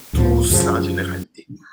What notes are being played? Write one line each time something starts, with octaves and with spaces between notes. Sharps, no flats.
C#2 A2 F3
F#2 C#3 F3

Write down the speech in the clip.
toute sa généralité.